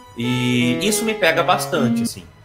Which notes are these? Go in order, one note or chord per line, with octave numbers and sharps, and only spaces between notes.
A4
E3
G#4
C#3
A#3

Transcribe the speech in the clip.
E isso me pega bastante, assim.